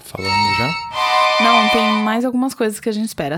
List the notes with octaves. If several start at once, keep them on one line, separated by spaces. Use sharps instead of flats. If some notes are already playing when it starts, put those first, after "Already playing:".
A#5 E6 C#7
D#5 F#5 A5 B5 C6 D6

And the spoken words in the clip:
Falamos já? Não, tem mais algumas coisas que a gente espera.